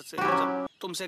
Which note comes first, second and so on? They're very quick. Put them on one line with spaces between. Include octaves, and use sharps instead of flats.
F#4 G4 E4 C#4 F#3